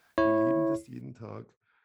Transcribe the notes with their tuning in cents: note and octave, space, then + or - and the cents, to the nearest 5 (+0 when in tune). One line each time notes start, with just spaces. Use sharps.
E4 +0 C#5 -20